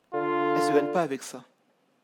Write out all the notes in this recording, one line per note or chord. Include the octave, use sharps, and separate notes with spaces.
D3 F4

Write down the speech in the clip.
elles ne se gagnent pas avec ça,